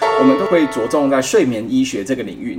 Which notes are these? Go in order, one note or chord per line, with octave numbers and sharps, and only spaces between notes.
A4 A#4 C#5 E5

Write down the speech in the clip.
我们都会着重在睡眠医学这个领域。